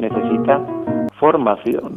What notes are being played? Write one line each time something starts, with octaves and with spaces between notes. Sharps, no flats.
B2 A#3 F#4
G#4
F#4
E4
B2 A#3 D#4